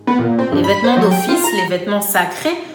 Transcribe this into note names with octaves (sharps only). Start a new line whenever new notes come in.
B3
A#2
C4
G2
B5
C5
F#3
G5
F4
A#5